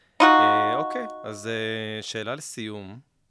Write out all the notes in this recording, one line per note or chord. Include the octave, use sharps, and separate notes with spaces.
D#4 F4 F#4